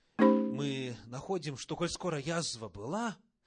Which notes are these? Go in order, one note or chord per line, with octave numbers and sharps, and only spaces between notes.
A3 C#4 D#4 G4 C5 B5